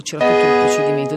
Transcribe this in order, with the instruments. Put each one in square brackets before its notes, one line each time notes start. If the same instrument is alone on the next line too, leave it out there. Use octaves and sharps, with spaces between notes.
[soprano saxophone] B3 [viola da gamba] G#4 [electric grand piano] D#5